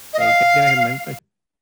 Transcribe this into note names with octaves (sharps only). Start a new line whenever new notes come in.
D#5
F5